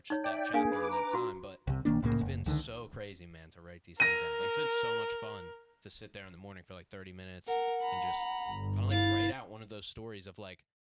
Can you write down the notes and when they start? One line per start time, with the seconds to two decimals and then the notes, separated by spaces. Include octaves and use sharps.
0.10 D#4 C#5
0.24 D5 E5 G5
0.54 A#3 D4 G#4 F5 G#5
0.72 B4 D6
0.91 A#5
1.13 F4 F#4
1.67 C2 C3
1.85 A#1 D#3 A#3 D4
2.02 C2 A2 C#3 A#3
2.21 F#1
2.46 C#2 D3 D#3
4.00 A#4 A#6 D#7
7.47 A#4 F#5
7.82 A#5 B5
8.50 G1
8.90 E4 F5 A6